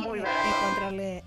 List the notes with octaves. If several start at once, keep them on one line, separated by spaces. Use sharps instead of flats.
D4 E4 G4 B4 C5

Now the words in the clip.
muy eh, baratos. encontrarle,